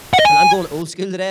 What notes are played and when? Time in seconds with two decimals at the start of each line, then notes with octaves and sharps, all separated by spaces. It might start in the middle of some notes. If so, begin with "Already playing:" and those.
0.14 F#5
0.19 D#5
0.25 G#5